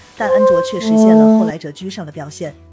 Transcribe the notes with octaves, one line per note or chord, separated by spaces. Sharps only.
C5
A3